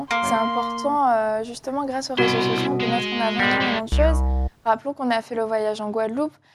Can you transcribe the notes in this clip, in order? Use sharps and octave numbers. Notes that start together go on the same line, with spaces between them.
A#3 C6
C2 B2 E4 F#4 C6
G#3
G3 G#3 A#4 D5
A3 A#3
C2